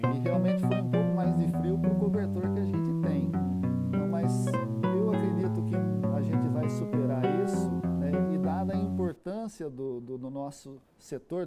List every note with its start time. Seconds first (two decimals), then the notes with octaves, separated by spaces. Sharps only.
0.03 B2 C5
0.26 C#5
0.34 F#3
0.48 D5
0.63 B2
0.71 D#5
0.93 F3 D5
1.23 E2
1.54 E2
1.84 F#3
2.14 G2
2.43 G2
2.74 E3
3.03 F#2
3.33 F#2
3.63 B2
3.93 G3
4.23 B2
4.47 C#5
4.53 A2 C5
4.83 F#3 B4
5.13 A2 G#4
5.43 A2
5.73 F#3
6.03 A2
6.33 B2
6.63 G#3
6.93 B2
7.23 G3 F#4
7.53 F2
7.83 F2
8.13 F#3
8.44 F#2
8.73 F#2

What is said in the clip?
e realmente foi um pouco mais de frio para o cobertor que a gente tem. Uhum. Então, mas eu acredito que a gente vai superar isso né, e dada a importância do, do, do, nosso setor,